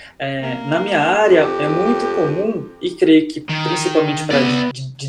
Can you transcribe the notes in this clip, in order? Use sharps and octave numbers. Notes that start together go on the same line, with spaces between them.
A#3
F2
G4
D#3
B3 D5 E5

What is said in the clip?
é, na minha área é muito comum, e creio que principalmente para de, de, de